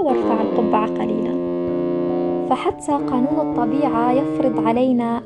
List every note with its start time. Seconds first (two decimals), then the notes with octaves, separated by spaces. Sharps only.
0.09 A#2
0.22 G#2
0.35 G2
0.50 F2
2.98 D#3
3.01 D3
3.53 D#3
4.53 D#3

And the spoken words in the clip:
وارفع القبعة قليلا. فحتى قانون الطبيعة يفرض علينا